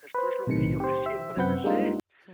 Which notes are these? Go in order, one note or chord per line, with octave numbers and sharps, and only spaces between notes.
B4 C5
B1 A2 C3 D#3 C#7
G4 C5
E5
F#2 C3 C4 B4 F#5 G6
G3 G#3 A#3 D4 D#4 F4